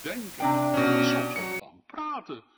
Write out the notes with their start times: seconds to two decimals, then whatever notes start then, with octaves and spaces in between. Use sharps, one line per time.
0.40 C3 D4 G5
0.74 B2 C#4
1.36 F#3 C#7